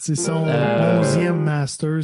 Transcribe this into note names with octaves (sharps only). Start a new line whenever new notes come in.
F3
G3 A#4
A#4
G#3 G#4
G#3 A#4
G3 C5
F3 C5